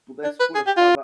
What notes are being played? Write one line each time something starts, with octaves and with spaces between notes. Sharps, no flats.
D4
B4
G#4
G4
F4